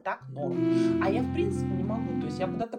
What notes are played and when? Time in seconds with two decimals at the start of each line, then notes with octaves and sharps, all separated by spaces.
0.21 C3
0.38 F3 C4 F4
0.55 B2 E4
0.72 A3 C4 F4
0.88 F2
1.05 C3 G3 C4
1.21 F2 C4
1.38 C3 G3 D4 F4
1.55 C3 C4
1.72 F3 A3
1.88 C3 C4
2.06 G3 B3 D4 F4
2.21 D3 B3
2.38 F3 C4 F4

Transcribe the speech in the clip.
так норм. А я, в принципе, не могу. То есть я куда-то